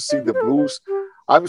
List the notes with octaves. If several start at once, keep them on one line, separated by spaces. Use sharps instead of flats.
D5
E4
C5
A4
C5
G4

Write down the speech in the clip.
Sing the Blues, I'm